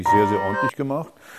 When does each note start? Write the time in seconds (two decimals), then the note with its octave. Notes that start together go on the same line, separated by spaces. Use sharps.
0.06 G3 A#5
0.53 C5